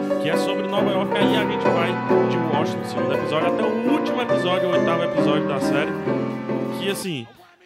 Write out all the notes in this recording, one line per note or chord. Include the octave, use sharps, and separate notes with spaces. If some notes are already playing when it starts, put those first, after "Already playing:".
Already playing: D3 G3 B3 C#5
C#5
D3 G3 B3 B4
F2 C3 E3 G3 B3 C#5
A#4
F2 C3 E3 G3 B3 B4
B2 F#3 A3 C4 B4
B2 F#3 A3 C4
A2 F#3 B3
A2 F#3 B3 C5
B4
C5
D3 F3 A#3 C#4 C5
B4
D3 F3 A#3 C#4
D5
C3 F3 G#3 D5
C#5
C3 F3 G#3 D5
F#2 D#3 G3 C#5
F#2 D#3 G3
C3 F3 A3 C#4
C3 F3 A3 C#4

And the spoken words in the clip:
que é sobre Nova York. Aí a gente vai de Washington, segundo episódio, até o último episódio, o oitavo episódio da série. Que assim,